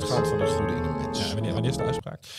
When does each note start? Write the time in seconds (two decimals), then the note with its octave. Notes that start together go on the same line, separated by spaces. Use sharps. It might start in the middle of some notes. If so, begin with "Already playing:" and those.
Already playing: D#3 A3 G#4 C5
0.11 A4
0.16 D#2 G#4 C5
0.41 E1 A4 C#5
0.67 E1
0.90 A3
1.15 G#3
1.40 E3
1.66 C#2
1.79 A4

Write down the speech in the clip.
uitgaand van het goede in de mens. Ja, wanneer, Ja, wanneer is de uitspraak?